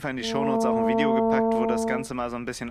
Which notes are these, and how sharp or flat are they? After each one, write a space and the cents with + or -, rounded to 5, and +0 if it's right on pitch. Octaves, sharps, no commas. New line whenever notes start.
A3 +45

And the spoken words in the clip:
Fall in die Shownotes auch ein Video gepackt, wo das Ganze mal so ein bisschen